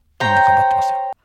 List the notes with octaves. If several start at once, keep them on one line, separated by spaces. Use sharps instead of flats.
C5 C#5 G5 A#5